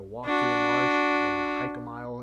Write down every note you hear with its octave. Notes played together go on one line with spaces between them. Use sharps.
D4 F#4